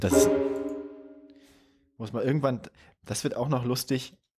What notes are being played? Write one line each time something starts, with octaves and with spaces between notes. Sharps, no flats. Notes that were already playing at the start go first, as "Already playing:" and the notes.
C#4 D4 G4 G#4 C#5 D#5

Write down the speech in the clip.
Das ist, muss man irgendwann, das wird auch noch lustig,